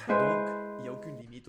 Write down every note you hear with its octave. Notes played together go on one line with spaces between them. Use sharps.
G#3 E4 B4 C5